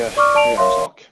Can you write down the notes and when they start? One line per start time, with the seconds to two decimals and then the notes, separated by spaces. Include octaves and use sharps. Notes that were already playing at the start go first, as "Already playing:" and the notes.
0.17 D5 C#6 D6 F6
0.35 D5 A5 D7 F7
0.57 A#4 C#5 E5 F5 C6